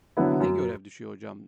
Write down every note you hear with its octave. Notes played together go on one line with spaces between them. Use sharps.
D3 F#3 B3 E4
F#2